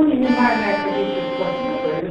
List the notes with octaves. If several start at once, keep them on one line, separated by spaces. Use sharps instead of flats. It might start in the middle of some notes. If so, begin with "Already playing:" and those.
D4
C4